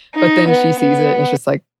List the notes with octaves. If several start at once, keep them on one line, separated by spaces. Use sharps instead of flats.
D#4
B3
B3